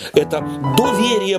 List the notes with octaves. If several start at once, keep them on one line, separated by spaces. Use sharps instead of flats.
E2
D3
E2 B5
A5
B4 B5
G3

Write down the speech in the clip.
это доверие